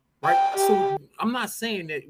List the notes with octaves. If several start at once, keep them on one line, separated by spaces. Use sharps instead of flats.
G5
G4